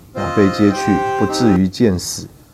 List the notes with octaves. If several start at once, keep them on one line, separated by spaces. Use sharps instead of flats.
C4 F4 C5 D#5
G4 C5 G5
C4 D#4 G4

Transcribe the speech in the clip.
啊，被接去不至于见死，